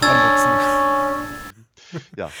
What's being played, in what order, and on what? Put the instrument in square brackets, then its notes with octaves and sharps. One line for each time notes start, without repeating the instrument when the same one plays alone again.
[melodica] C#4 [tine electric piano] D4 [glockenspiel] E6 G#6 A6